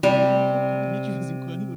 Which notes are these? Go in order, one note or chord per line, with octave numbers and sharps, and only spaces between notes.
C3 G3